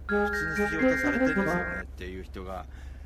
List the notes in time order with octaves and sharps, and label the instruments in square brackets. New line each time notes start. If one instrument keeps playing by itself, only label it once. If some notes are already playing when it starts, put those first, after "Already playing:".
[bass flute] G#3 [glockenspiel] F6 G#6
[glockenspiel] G6 A#6
[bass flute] G#3 [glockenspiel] A#6 D7
[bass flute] C4 [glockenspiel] G#6 C7
[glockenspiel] G6 A#6
[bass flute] D4 [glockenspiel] G6
[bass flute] A#3
C4
[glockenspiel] F6 G#6
[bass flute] G3
D#3
[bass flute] F3 [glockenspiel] G6 A#6